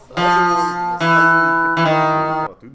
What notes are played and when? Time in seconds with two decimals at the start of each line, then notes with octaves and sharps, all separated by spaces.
0.17 F3
1.00 E3
1.77 E3
1.85 D#3